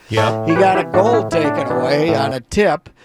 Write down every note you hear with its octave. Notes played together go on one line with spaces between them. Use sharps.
A2 A4 C#5
C#5
E3 G4 B4
E4 G4
A2 D4 F#4
F#4
C#4 E4
A2 E4
D4
C#4
E3 B3 D4
A2